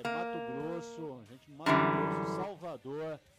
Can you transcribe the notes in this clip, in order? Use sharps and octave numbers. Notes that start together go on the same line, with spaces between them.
A#3
F#2 D3 E3 G3